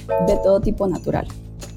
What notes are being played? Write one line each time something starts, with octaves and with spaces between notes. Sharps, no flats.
A#4 C#5 E5 A5